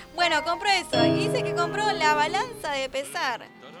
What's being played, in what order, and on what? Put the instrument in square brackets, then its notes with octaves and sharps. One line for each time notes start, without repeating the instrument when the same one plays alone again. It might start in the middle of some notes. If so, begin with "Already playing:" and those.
[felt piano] D#5 C7 [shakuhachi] A#5
[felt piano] C3 D#3 E4 [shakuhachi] G#4 [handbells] D#5